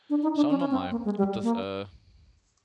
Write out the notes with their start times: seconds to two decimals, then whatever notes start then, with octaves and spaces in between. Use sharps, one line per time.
0.10 D4
0.23 D#4
0.36 D4
0.50 C#4
0.60 C#4
0.71 C4
0.91 A#3
1.05 G#3
1.18 G3
1.43 A#3